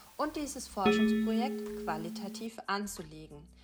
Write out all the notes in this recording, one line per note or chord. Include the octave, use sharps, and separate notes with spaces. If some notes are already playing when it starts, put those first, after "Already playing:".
A3 G#4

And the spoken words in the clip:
und dieses Forschungsprojekt qualitativ anzulegen.